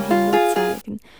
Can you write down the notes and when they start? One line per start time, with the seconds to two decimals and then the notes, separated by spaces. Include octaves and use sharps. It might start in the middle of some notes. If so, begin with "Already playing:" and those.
Already playing: C#3 G3 A#3 C#4
0.11 F4
0.33 F4 G#4
0.56 F4 G#4